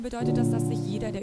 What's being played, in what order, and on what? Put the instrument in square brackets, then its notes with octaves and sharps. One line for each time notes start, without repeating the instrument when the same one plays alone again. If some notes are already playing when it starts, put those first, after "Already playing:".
[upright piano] A#1 A#2 D3 F#3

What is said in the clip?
bedeutet das, dass sich jeder, der